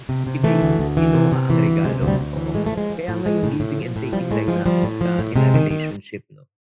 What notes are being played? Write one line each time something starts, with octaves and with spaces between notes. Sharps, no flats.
C3
C3
E3 A3
D2
D2
E3
C3
C3
E3
D2
C3 G#3
D2
G3
D2
E3
A2 G#3
A3
F3
G#3
F3
A2
A2 G#3
A2
A2
F3
A2
F3 G3
A2 G#3
F3 G#3
F3 G3
A2
F3
A2
C3 G#3
D#3
D#3